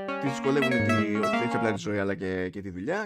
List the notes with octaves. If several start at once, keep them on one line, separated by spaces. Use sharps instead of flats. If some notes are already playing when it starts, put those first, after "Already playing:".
Already playing: G3
C#4
A#3
C#4
A#3 E5
C#5
G#2
E5
G#3
C#4
E5
A#3 F5
C#4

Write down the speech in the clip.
τη δυσκολεύουν τη, όχι απλά τη ζωή αλλά και, και τη δουλειά.